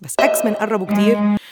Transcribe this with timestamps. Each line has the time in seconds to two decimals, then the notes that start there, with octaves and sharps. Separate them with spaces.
0.19 D#5 E5
0.90 G#3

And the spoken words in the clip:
بس إكس مان قربوا كتير